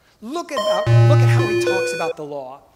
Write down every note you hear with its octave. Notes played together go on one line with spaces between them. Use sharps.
D#5 C6
A#2
F4
B4